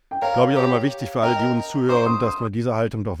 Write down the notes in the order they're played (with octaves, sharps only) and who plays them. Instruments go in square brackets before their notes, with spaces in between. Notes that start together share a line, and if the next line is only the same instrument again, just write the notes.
[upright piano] G5
[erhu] A#4 [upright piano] C#5 F5
[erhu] G4
[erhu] A#4 [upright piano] D#5 G5
[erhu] C5 [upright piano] A#5 C#6
[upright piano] C6 D#6
C6 D#6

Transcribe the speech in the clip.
glaube ich, auch nochmal wichtig für alle, die uns zuhören, dass man diese Haltung doch